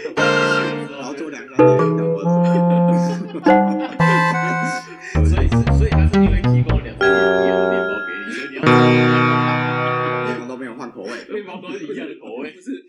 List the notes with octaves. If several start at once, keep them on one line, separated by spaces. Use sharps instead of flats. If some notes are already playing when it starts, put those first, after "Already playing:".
D3 G#3 A#3 C5 F6
C3 D#4 A4 B4
E3 G#4
F3
G3 D#4 C5 F#5
E3 C5 A5 B5
C5 F#5
D#2
D#1
A#2
C#2
D#2
G3
F#1
B2
A#1
F#2 G4 F6 G#6
B2 D#3